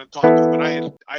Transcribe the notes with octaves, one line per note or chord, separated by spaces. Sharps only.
E3 B3 E4 A4